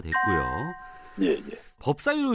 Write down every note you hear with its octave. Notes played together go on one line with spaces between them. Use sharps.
F#5 C6 G6 A#6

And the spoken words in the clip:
됐고요. 예, 예. 법사위로